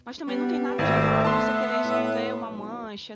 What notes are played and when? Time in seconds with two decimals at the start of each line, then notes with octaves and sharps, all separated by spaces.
0.28 G3 B3
0.79 G#1 A3 C4 E5
1.25 B3 A5 C6
1.85 A2
2.44 B1